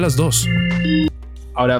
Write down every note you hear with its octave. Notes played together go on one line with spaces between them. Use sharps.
A#2
F3
D#4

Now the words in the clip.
las dos. Ahora,